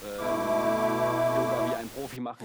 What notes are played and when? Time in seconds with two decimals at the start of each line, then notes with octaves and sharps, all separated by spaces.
0.19 B2 A3 E4 D6